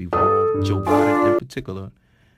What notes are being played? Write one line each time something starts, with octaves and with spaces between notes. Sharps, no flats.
A4 D#6
G2
D4 F4 A4 G#5